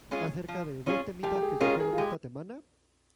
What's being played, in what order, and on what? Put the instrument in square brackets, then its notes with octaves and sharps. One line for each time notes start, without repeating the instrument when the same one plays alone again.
[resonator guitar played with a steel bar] G#3 C#4 F4 G#4
F3
G#3 C#4 F4 G#4
[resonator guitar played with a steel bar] F3 [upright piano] G4
[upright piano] G4
G#4
[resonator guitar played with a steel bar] G#3 C#4 F4 G#4 [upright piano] A#4
[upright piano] G#4
F4
[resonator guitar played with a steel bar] G#3 [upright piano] G4